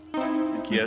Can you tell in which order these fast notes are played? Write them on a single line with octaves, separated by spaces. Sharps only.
D#4 C4 E4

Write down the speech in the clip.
aquí Ujú.